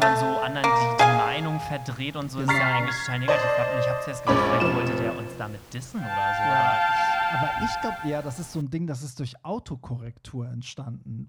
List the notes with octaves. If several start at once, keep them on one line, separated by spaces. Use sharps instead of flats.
A3
A#3
G#4 F5 G#5
A#5 C#6 F6 A6 B6 C7
G#6
C5 D5 D#5 A5
A#1 G#3 C#4 B5 D6
F1 F3 E7
F5 G5 A5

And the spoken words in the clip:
man so anderen die, die Meinung verdreht und so, das ist ja Genau. eigentlich total negativ. Und ich habe zuerst gedacht, vielleicht wollte der uns damit dissen oder so, Ja. aber ich. Aber ich glaube eher, das ist so ein Ding, das ist durch Autokorrektur entstanden.